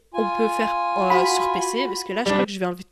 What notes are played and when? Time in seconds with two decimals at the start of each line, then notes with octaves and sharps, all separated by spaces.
0.14 F4 G#5
1.10 F#4 B5
2.26 G3 D4